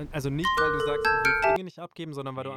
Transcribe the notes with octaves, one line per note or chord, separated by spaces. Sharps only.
C6 A#6
A#4 D6 F#6
A4
A5 E6 G6 G#6
F6 G6 C#7 D7
G4 E5 G#5 A5